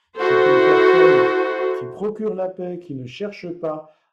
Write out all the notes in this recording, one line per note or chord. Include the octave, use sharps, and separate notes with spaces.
E4 F#4 A4 C5